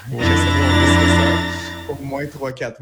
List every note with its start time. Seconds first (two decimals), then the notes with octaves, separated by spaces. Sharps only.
0.19 F2 D4 E4 A#5 A6 A#6